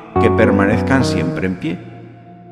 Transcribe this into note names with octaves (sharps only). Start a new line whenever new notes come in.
F#2 F#4
B3
F#2
D#3